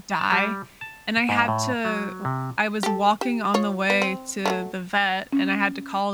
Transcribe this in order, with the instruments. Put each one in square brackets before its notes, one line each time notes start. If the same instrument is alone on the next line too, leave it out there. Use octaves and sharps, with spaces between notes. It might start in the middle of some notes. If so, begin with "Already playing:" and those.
[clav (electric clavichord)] A5
G3
A5
G#2
A2
F#3
C3
[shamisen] G4 A4
G4
F4 C#5
B3
C4
F#3 G#3 A3
[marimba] C#4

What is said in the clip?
die. And i had to i was walking on the way to the vet and i had to call